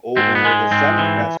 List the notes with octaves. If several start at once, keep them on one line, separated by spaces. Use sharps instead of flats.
G#2 C4
B3
G#3
G#2 C4
E3